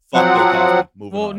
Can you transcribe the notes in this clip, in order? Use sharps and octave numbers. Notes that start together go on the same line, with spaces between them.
F3 F#3 C4 F#5